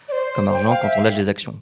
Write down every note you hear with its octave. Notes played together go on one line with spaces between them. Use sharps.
D5
C5
G5
F5
E5
F5